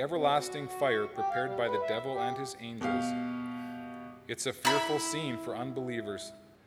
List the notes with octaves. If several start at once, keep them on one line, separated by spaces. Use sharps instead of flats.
C3
F#4
F#4
G4
F5
G3
B4
E5
G4
B2 G4 F5
E4 B5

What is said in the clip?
everlasting fire prepared by the devil and his angels. It's a fearful scene for unbelievers.